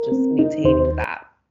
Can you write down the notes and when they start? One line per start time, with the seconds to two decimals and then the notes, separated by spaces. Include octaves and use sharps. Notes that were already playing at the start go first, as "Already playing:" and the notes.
Already playing: A#4
0.12 C4
0.39 D#4
0.64 D#2 C5